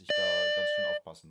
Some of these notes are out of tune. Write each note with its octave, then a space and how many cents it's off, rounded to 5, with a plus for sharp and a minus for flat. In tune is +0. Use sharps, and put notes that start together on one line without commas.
D5 +20